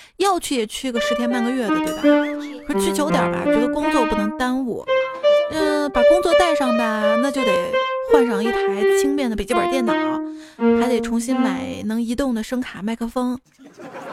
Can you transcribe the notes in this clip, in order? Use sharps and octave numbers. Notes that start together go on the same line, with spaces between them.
D5
G4
D#4
D4
G3
F3
D4
D#4
C5
D5
G4
D5
D5
D#5
D5
C5
C5
A#4
G4
G4
F4
D#4
A#3
C4